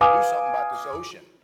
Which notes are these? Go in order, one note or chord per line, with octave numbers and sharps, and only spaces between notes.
B4 F5 G#5 D6 D#6